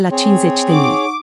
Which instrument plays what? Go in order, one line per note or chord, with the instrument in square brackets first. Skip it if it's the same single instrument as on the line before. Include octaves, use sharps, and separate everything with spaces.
[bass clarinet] C4 [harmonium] G#4 C#5
[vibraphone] D#4 F#5 C#6 [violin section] D6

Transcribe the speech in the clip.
la 50.000.